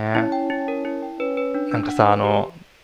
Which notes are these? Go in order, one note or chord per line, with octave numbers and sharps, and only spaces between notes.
C#4 E4
G5
E4
A#4
E4
G5
C#4 B4
B4
D4
D4
F#5
B4
G4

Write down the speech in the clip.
ね。なんかさあの